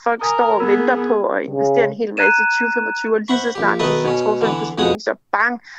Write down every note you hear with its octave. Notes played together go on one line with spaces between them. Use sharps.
A#4 G#5 D#6
B3 G#4 A#4 B5 E6
C#3
A#5 F#6 G#6 D#7 E7
C5 E5 F#5 B5 C#6
A#1 G4
B1 D#3 D#4 A4 B4 E5
B2 C#4
D3 E3 B3
F2 B2 G#3 F#5 G#5 D#6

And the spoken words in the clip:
folk står og venter på at investere en hel masse i 2025, og lige så snart de så truffet en beslutning, så bang,